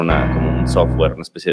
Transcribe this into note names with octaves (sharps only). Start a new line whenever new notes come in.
B1 B2 D#3 E3